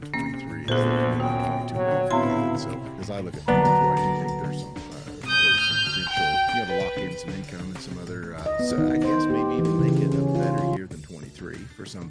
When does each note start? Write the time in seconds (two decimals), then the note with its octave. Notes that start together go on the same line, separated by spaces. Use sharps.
0.14 A#3 C#4
0.68 D2 A#2 B3 G#4 A#4 C5
1.20 F#2 D#3 G5
1.75 F#3 C#5
2.11 A2 D3 B3 C4 E4 F5 C6
3.48 D3 F#3 A#3 B3 D4 A#5
5.27 D#6 G6
5.60 F6 G6
6.09 G5
6.68 B4
8.46 D#5
8.59 B3
8.78 D#3
9.04 C5
9.30 G4
9.59 E3
9.79 C#3
10.14 C#4
10.35 F4
10.60 F4